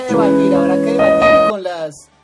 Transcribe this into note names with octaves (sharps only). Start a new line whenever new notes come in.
E3 G#3 C#4 E4 B4
C#5
D#5
D#5